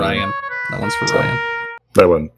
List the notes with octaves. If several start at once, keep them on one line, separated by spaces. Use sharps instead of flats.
C#5
C#5
B4
A#4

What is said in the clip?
Ryan. That one's for So- Ryan. That one.